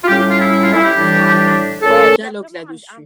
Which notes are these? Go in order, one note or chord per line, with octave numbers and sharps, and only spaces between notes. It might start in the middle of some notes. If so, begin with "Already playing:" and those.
F4
A2 G3 C#4 G4
F4
E4
E4
F4
E4
G4
A2 E3 G3 D4
A#2 A3 C#4 A4